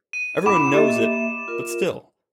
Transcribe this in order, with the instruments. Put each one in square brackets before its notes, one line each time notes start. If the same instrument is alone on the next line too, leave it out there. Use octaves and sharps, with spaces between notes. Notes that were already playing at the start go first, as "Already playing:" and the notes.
[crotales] D#7
[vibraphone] E4 [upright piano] B5 D6 [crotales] E7
[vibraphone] A#3 E5 [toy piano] G4 D#5
[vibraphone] F4 A#4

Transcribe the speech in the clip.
Everyone knows it, but still,